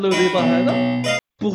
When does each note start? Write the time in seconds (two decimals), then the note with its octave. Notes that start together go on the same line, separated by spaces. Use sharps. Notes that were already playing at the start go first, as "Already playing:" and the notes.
0.11 D#3 F#4 B4
0.38 B1
0.69 B1
1.04 B4 D#5 F5